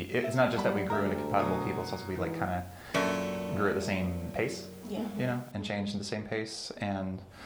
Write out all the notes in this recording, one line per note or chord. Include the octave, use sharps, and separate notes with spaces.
E5
F#3 G3 A5 B5
D2 G4 A#4 E5 A#5
B2 F#3 A#5 D#6
G#2 E3
F#2 A#2 A3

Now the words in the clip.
It's not just that we grew into compatible people; it's also we like kind of grew at the same pace. Yeah. You know, and changed at the same pace, and